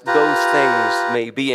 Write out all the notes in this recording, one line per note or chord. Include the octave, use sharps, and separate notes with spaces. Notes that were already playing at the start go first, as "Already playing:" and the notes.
F4 G4 B4 A#5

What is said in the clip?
those things may be,